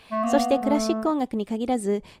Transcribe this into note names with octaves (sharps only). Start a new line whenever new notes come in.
A3
A#3 B3
A3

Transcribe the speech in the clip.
そしてクラシック音楽に限らず、